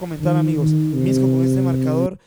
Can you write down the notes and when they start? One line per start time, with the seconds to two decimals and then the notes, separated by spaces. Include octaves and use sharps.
0.21 D#3
0.58 D#3
0.94 C3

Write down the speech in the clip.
comentar, amigos, Misco con este marcador